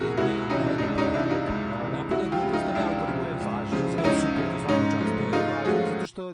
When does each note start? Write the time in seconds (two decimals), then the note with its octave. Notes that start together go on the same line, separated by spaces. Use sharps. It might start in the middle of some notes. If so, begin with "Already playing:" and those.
Already playing: C#2 C3 E3 F#4 G#4 A#4
0.17 C#2 E4 F#4
0.50 C3 E3 C#4 D#4
0.66 D4
0.78 D#4
0.82 C#2 D4
0.98 C#4 D#4
1.14 C3 E3 D4 E4
1.30 D#4 F4
1.47 C#2
1.79 C3 E3
2.10 C#2 E4 F#4
2.32 F4 G4
2.43 C#3 F3
2.53 D#4 F4
2.75 C#2 D4 E4
3.07 C#3 F3
3.40 C#2
3.72 C#3 F3
3.98 E4
4.04 C#2 C#4 D#4
4.37 C#3 F3
4.68 G#2 C#4 D#4
5.01 F3 A3
5.33 G#2 D#4 F4
5.65 F3 A3 F#4 G#4